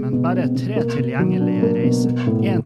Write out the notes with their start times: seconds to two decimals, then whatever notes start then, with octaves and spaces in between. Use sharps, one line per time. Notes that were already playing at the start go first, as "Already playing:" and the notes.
Already playing: B2 G#3
0.13 B2
0.34 C4
0.55 B2
0.76 A#3
0.98 B2
1.19 F#3
1.40 D4
1.63 A#3
1.84 B2
2.05 A#3
2.27 A2